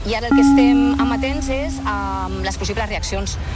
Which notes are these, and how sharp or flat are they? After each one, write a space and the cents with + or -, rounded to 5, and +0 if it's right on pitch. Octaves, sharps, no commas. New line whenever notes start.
C#4 +5
C#4 -45